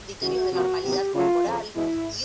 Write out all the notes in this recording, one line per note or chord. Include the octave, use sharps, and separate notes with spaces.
C#3 E3 G3 F#4
C3 F3 A#3 F#4
C3 D#3 F#3 B3 G4
C#3 F#3 A3 F4
F2 C#3 F3
E2 B2 G#3 B3 E4